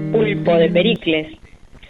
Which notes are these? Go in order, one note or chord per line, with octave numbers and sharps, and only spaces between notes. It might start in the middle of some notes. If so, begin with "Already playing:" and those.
Already playing: D#3 G3
F3 G#3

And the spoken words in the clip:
pulpo de Pericles.